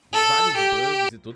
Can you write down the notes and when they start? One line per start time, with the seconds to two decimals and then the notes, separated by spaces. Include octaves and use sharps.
0.13 A4
0.57 G4